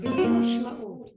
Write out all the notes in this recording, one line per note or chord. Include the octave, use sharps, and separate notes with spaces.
C4
C5
F#4
A#3